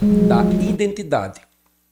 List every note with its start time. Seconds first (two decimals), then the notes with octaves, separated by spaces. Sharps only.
0.02 G#3
0.11 F#3
0.20 F3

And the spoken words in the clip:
da identidade.